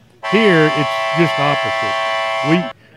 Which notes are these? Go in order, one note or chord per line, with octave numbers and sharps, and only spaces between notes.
C#5 E5 G5 A5 B5 C6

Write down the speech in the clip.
here it's just opposite. We,